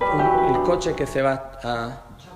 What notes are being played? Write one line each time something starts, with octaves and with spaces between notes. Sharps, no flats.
G3 B4
F#3
E3 G4
F#3
B4
D4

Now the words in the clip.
el coche que se va a,